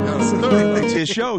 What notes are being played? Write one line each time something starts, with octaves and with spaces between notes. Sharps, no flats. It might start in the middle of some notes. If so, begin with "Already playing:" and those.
Already playing: G2 E3 G#3 C#4
A#3 A#4
G#3 G#4
A#3 A#4